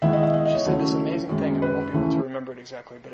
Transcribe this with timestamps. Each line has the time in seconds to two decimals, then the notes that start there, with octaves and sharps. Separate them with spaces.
0.02 D#2 D#3 G#3 B3 E4 E5
0.13 D#5
0.23 E5
0.34 D#5
0.45 D#5
0.55 C#5
0.65 D#2 C#3 F#3 A3 E4 C#5
1.29 F#2 D#3 G#3
1.62 B4
1.93 D#2 C#3 E3 A3